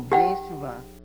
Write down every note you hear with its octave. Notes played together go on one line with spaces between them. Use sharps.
G4 F#5 G5